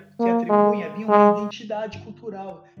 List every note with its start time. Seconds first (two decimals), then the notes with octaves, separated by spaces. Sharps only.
0.20 A#3
0.49 G#3
1.09 G#3